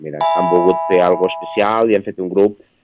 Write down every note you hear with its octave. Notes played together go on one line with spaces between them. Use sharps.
E5 G#5 B5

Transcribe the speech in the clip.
mira, han volgut fer alguna especial i han fet un grup